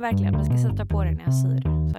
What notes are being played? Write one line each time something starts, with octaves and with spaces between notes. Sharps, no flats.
G2
D2
B2
G1
D#2
C3
D#2